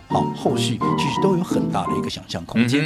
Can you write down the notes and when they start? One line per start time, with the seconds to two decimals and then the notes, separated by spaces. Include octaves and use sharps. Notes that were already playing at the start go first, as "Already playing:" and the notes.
0.10 D3 F#3 A3 A#5
0.45 A#2 G3 A#3
0.80 D#3 G3 A#3 C6
0.89 B5
0.98 A#5
1.07 B5
1.15 D#3 F#3 A#3 A#5
1.50 C3 E3 A3
1.85 D#3 G3 A#3 C6